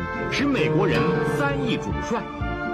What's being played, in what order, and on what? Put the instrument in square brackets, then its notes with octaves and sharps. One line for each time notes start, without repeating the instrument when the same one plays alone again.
[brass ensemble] C#2
[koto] D#3
[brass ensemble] C#3 A4 [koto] C4 F#4 A#4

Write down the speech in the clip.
使美国人三亿主帅，